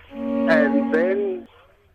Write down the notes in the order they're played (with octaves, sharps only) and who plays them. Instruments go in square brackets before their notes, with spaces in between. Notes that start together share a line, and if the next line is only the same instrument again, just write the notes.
[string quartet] A#3 C#4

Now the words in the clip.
and then